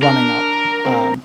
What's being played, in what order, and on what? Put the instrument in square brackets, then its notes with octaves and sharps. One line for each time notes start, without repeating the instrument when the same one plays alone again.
[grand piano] D4 [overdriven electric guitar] A#4
[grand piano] C4